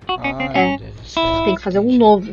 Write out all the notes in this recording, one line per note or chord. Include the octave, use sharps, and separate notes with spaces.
F#4
C#4
C4
C#4
E4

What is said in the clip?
Ai, É. meu Deus do céu. Você tem que fazer um novo.